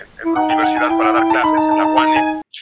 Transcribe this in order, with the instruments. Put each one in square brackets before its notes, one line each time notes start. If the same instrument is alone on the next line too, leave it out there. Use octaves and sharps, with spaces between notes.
[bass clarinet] E4
[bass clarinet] D#4 [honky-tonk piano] F#5
[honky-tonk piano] G5
F#5
[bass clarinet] D#4 [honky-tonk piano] G#5
[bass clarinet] E4 [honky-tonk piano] G5
[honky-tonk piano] F#5
G5
A5
[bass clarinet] D#4 [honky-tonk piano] B5
[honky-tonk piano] A5
A5
A5
A#5
G#5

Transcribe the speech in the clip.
en, una universidad para dar clases en la UANE